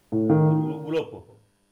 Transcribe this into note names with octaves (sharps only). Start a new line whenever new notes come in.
A2
D#3